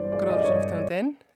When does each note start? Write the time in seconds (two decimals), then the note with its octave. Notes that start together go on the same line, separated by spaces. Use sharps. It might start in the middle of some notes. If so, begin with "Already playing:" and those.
Already playing: G1 G2 E3 C5 D5
0.12 G#3 D5
0.29 D#5
0.36 D5
0.43 G2 C#5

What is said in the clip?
gróðrúsaloftegundin